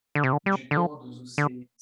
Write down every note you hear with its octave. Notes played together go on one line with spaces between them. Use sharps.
D3
C3
D3
G3
D3
F3
D3